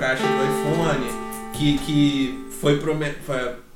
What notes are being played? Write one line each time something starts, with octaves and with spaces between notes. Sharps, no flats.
A3 G4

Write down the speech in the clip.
caixa do iPhone, que, que foi, prome- foi-